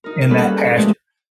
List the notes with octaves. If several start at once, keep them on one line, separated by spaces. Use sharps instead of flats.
D#4 A#4
G3 A#3 C#4 G#4 A4 B4
A#2 F3 G#3 A3 G4